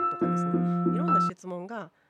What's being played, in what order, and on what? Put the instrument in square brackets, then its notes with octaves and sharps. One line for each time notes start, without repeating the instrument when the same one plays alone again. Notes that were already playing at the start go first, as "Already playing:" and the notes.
Already playing: [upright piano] F4 E6
F3
F3
F3
E6